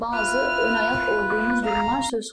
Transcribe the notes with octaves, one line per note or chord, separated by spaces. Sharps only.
E4 F4 B4 F6
F5 A#5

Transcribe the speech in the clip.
bazı ön ayak olduğumuz durumlar söz